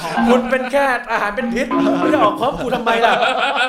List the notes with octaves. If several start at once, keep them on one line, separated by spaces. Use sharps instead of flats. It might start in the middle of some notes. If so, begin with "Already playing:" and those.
A#3
A#3
C#4 F4
D#4 F#4